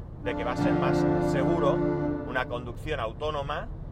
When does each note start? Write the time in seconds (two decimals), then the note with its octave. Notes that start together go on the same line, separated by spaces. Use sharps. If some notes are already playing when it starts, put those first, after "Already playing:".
0.23 F2 D4
0.58 D3 F3